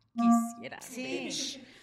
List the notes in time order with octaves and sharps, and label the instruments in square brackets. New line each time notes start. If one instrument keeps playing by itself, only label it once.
[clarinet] A#3